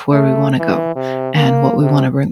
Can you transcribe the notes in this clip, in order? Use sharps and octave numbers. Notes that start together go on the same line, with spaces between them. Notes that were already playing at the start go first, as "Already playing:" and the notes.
A3
E3
C3
A#3
C3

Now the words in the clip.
where we want to go and what we want to bring